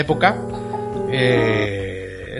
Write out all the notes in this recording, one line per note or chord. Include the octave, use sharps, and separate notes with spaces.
A#2 G3 B4
G#4
G#4
G#4
A#2 G3 G4
G4
E4
D#4